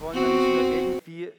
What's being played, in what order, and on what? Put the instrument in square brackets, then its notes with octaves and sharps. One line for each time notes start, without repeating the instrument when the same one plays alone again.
[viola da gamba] B3 C4 F#4